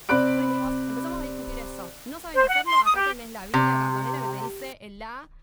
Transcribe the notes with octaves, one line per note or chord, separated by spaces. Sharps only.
C3 C4 D5 B5 F#6 D7
C5
F#5
C6
D#6
G4
C3